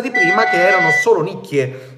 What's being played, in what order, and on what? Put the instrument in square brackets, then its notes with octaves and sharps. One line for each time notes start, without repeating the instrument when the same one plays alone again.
[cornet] F#5 [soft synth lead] B6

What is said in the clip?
di prima che erano solo nicchie.